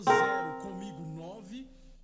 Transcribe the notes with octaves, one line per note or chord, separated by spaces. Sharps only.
C4 A#4